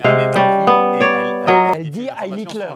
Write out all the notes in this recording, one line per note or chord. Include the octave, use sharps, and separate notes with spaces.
C3 G#3 F5 F#5
G3 C#4
B3
C#5 D5
F#3 A#4 D#5